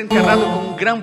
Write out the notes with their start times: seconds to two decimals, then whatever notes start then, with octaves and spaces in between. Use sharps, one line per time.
0.11 A3
0.17 F#3
0.24 F3
0.30 F4